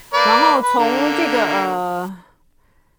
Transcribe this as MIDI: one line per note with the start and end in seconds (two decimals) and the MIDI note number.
0.14 0.57 58
0.14 0.57 71
0.14 0.57 74
0.63 0.76 71
0.79 1.74 50
0.79 1.74 58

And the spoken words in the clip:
然后从这个呃